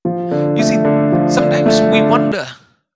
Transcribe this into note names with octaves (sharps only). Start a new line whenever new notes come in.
F3
D3
A3
D3
F3
D3
A3
D3